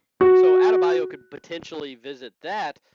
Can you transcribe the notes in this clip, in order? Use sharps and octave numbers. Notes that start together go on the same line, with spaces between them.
F#4